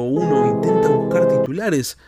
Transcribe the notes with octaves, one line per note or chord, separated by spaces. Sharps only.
C3 E3 G#3 G#4
A4
C5